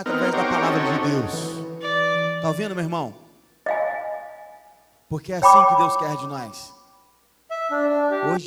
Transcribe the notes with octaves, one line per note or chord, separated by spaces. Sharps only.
B3 C4 D#4 A#4 F6
F#4 G4 C5 C#5 A#5 D6
C4 C#4 D#4 F#4 A4 C#5
E3
D5
D#5 F5 G#5
C#5 G5 B5 D6
E5
D4
D4
G4